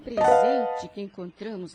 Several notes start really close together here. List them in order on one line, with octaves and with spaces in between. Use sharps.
D#5 A5 F#5 B4 F5